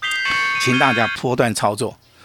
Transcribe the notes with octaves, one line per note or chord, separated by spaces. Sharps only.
D#6 G6 B6 C7 F7 G7
C#6 G6 A6 C#7 E7 F#7
D#7
F6 G#6 A6 D#7 G7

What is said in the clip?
请大家波段操作，